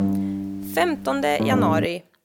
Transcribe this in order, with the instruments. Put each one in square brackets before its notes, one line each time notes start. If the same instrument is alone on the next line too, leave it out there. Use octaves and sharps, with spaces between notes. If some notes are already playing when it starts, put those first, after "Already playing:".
Already playing: [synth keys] G2
A2
G2